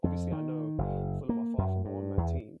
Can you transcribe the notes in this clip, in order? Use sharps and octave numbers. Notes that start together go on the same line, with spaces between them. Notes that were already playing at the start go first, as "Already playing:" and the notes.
F2
D#3
F#1
A#3
F#2
G2
E2